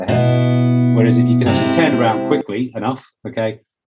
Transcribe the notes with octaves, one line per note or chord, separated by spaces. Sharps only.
B2 B3 E4
C3 G#3 C4 E4